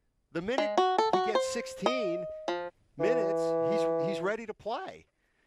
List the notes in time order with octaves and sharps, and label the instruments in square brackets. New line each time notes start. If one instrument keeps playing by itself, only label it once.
[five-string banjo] G#3
F#4
A4
F#4
C5
D#5
F3
[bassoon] E3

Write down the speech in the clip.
The minute he gets 16 minutes, he's he's ready to play.